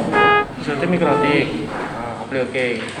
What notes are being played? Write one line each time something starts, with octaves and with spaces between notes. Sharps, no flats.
G#4
A4